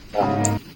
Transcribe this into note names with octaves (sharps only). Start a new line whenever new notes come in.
G#2 C#3
A#3 D#4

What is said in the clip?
Um,